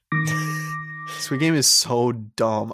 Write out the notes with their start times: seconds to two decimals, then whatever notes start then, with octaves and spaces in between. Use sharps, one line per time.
0.12 D#3 D6 A#6